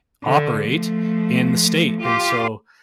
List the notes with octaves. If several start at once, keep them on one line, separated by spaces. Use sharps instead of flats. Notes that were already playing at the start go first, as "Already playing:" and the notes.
D3
F3 A3
F4 G4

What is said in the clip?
operate in the state. And so,